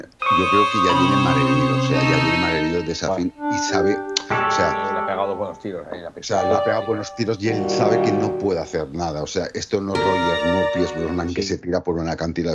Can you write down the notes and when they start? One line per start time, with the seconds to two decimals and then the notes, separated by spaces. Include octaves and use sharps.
0.22 C5 C#5 C#6 D#6
0.90 C3 C#4 B5
1.92 D#4 A4
3.38 D4
3.70 G4
4.30 G#3 G4 A4 C#5 D5
6.35 D5 G5
7.47 A#2 D#3 G3 D4 F#4
9.95 A#4 D5 A#5
10.74 F#4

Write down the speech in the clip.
yo creo que ya viene malherido, o sea, ya viene malherido de esa Vale. fin y sabe, o sea, Y ahí le ha pegado buenos tiros. ahí O sea, le ha pegado buenos tiros y él sabe que no puede hacer nada. O sea, esto no es Roger Moore, Pierce Brosnan, que se tira por una acantilado.